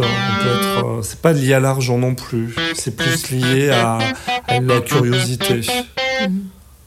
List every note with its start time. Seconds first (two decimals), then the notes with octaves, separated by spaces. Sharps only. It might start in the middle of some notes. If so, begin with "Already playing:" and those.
0.03 G3
2.57 E3
3.00 E3
3.43 E3
3.72 F#3
4.00 C4
4.28 B3
4.49 B3
4.70 C3
4.92 D3
5.13 F#3
5.42 G3
5.69 B3
5.98 C4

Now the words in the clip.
On peut être. euh, c'est pas lié à l'argent non plus. C'est plus lié à, à la curiosité. Mhm.